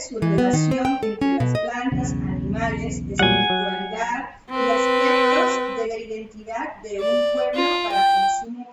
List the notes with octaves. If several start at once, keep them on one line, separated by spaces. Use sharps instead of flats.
E3
B3
D#3
C4
G5
A4
C#4
B2
D#5
B1 E2 C#3
A#2 F#3 G3 F#5 G#5
F#3
C4 B4
D5
F4
G5